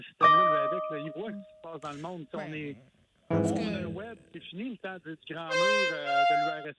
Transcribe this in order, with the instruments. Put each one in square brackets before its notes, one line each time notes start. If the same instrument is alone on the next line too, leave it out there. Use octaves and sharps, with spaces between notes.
[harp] D#5 D6 D#6
[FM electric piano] F2 G#2 E3
[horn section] C5
F5